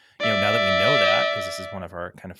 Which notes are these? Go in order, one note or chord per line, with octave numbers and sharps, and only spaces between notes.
D5 E5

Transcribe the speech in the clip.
you know now that we know that because this is one of our kind of